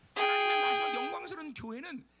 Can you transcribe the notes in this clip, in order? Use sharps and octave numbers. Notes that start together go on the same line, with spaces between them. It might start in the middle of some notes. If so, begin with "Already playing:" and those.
G#4 G5